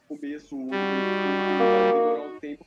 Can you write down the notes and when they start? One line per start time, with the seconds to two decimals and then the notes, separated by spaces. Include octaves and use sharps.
0.71 G3 D#4 F#4
1.60 A#3